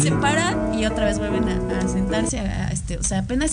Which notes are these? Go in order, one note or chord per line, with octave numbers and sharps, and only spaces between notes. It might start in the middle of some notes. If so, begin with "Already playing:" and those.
Already playing: A2 F#3 C#4
A2 F#3 C#4 F#4
A3 D#4 A4 E5
A3 D#4 A4 E5
B2 F#3 B3
B2 F#3 B3
A3 E4 B4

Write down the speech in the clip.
se paran y otra vez vuelven a, a sentarse, a, a este, o sea, apenas